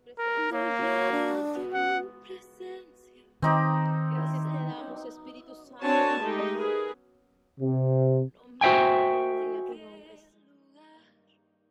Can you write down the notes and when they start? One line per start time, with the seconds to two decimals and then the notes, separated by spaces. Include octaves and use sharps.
0.18 A#4
0.52 A#3 C#5
0.81 C#5
1.12 D4
1.73 C#4 F#5
3.42 D#3 C4 D#4 G4
5.82 C4 D4 F#4 C#5 G#5 A5
6.20 G#3 A3 D#4 G4
6.55 G#4 A#4 B4
7.60 C3
8.61 F#4 C5 E5 G5 G#5